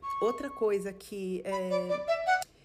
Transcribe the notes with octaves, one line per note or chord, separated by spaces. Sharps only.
C#6
B5
D5
D5
E5
F#5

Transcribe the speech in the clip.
outra coisa que é,